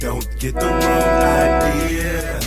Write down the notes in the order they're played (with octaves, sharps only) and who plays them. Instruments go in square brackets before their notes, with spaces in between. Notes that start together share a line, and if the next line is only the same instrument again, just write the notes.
[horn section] C3 F#3 B3 E4